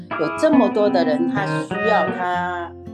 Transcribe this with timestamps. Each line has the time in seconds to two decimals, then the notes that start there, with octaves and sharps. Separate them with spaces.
0.11 E4 G#4 D6 F6
0.53 B3
0.71 B3 C4
1.37 D#3 C#4 C5
1.71 F#3 D#5
2.07 F#3 A#3 B3 F#4 G4